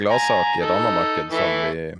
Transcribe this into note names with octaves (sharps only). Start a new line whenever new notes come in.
G#5 A#5
D#4 A4
E3 A3 E4